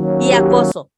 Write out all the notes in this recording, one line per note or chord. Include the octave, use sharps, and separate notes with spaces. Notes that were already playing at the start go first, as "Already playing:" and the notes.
Already playing: D#3 F#3 A#3 C#4
G4